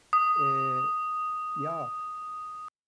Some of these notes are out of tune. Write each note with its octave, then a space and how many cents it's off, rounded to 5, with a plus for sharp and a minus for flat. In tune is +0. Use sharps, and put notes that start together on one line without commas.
D#6 +0